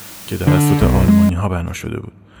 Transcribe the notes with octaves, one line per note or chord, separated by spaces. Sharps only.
D3
B1
G#3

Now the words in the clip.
که توسط آلمانی ها بنا شده بود.